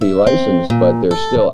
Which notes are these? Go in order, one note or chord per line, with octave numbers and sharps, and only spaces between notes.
E5
C4
A#2
A4